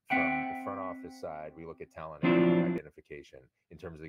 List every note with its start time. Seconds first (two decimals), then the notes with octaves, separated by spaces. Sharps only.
0.10 C4 E5 F#5 G5
2.23 F3 F#3 C4 D4 E4 F4